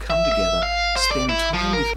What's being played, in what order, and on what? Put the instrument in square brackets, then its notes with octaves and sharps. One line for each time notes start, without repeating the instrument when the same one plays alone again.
[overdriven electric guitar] E5
E5
F5
C5
D5
E4
F3
A#4